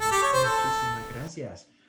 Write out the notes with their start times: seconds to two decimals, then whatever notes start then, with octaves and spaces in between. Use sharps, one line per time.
0.01 A4
0.11 G4
0.22 C#5
0.33 C5
0.44 A4